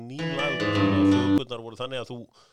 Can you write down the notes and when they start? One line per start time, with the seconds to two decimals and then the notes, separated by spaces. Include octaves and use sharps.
0.19 E3
0.39 D5
0.60 G#2
0.75 G2
1.11 D4